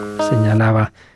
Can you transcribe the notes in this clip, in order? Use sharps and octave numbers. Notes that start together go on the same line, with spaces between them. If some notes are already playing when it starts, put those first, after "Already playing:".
Already playing: G#2
D#4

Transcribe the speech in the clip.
señalaba